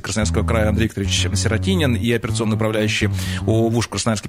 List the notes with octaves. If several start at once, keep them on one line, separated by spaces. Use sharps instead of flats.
E2
F#2
F#2
F#2
A2
G2
F#2
F#2
G2
A2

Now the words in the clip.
Красноярского края Андрей Викторович Сиротинин и операционный управляющий ООО Красноярский